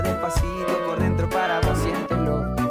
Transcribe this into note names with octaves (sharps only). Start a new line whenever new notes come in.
E4 B4
F3 B4 C5 D#5
A3
A4 D5 D#5 F5 G5
D#3 G#3 A#3 C4 D4 E4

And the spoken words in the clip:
despacito por dentro para vos. Siéntelo,